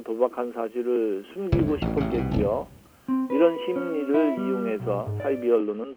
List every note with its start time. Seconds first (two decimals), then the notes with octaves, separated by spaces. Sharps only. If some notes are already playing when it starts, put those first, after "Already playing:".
1.52 F1 C2 E3
1.67 E2
1.82 A1 G2
1.97 A1 C#3
2.14 C2 B2
2.31 D1 G1 C2
3.08 C4
3.30 B4
3.76 C#4
4.14 E4
4.37 G3
4.80 B1
5.07 G#2
5.20 D5